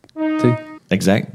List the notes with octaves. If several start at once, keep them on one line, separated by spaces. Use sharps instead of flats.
D#4